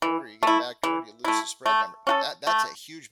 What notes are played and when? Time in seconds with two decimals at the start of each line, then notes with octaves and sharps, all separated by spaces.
0.02 E3
0.43 A3 E4
0.83 E3
1.24 A3 E4
1.66 A3
2.07 C#4 F#4 A4
2.47 A3